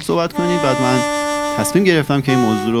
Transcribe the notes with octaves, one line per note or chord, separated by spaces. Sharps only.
D4
F#4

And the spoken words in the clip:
صحبت کنید بعد من تصمیم گرفتم که این موضوع رو